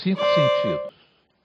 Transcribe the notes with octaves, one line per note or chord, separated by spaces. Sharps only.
C5 D5